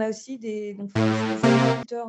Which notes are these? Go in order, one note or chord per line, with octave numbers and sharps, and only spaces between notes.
A2
C3 A#3